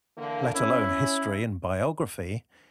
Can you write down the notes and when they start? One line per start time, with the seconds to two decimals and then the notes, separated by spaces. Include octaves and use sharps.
0.17 D3 E3 A#3
0.55 C#4 E4